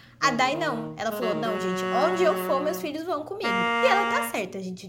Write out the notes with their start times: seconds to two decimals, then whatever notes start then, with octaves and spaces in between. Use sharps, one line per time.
0.23 D#3
0.37 C#3
0.52 D#3
1.11 G#3
1.22 F#3
1.33 D#3
1.45 F#3
3.44 A#3